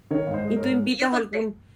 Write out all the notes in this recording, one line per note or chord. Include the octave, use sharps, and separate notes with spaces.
D#3 A#4 C#5
G#2 F5
C5 D#5
G#3 D#5
A#4 C#5
G#2